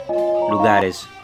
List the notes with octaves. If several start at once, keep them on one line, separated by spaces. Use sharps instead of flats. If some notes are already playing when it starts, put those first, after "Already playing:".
Already playing: C#5
F4 D#5 G#5
C#5
C#5 A#5
C#6
D#4 F5 A#5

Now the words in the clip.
lugares.